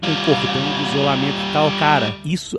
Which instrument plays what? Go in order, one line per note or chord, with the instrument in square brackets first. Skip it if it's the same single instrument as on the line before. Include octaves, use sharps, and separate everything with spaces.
[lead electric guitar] G3 F4